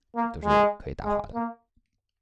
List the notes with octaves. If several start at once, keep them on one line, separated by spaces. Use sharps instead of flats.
A#3
G#3
G#3
A#3